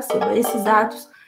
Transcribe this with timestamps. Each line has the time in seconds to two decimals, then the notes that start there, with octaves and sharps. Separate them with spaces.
0.10 A4 B4 D#5
0.21 A4 A#4 G#5
0.44 A4 D5 G5
0.66 B3 D4 A#4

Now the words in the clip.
Silva. Esses atos